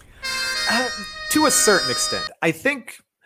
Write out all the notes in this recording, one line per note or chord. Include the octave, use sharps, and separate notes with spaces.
A#3 F4 C5
D#5
D#5
C4 D#4 F#4